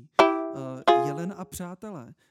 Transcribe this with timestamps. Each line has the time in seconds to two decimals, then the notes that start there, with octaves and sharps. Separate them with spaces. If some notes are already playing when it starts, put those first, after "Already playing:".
0.19 E4 G4
0.88 F4 G#4